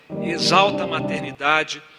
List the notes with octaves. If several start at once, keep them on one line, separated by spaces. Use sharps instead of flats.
D#3 G3 A#3
D#3 G3 A#3
C3 G3 D4
C3 G3 D4